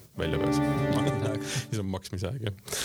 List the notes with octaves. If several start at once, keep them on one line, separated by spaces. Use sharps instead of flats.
D2 C#3 D4 G4